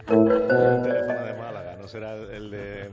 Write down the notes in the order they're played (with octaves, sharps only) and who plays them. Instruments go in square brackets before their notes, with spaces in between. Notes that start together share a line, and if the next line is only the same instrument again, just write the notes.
[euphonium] A2 [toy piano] A#4
[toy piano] B4
[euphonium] B2 [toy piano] C5
[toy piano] D5
D#5